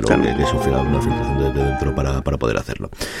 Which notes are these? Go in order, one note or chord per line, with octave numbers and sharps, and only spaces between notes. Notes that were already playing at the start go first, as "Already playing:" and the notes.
G#3 G#5
G5
A#2
C5
G#3 G5
G#5
A#2
A#5
D#4 G#5
G#5
D#4
G#5
D#4 G5
G3